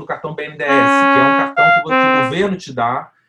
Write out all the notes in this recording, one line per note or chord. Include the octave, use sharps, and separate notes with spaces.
C#4
F5
C4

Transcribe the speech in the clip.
do cartão BNDES, que é um cartão que, o governo te dá